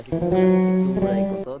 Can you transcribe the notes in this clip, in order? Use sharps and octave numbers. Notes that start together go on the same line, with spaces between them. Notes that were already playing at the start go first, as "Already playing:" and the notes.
E3
F3
F#3
G#3
G3